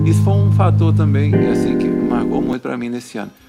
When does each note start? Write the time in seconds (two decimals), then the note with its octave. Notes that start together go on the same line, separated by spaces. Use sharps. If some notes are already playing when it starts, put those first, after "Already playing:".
Already playing: G#2 D#3 G#3
1.33 F3 G#3 B3 D4 G4